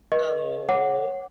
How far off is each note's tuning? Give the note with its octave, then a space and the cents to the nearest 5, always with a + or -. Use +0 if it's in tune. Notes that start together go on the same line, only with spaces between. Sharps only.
B4 -40 D#5 +0 C#6 -30
C#5 -20 F#5 +0 D6 -5